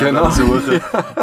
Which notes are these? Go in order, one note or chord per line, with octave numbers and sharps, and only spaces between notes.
B3
C#4
C#4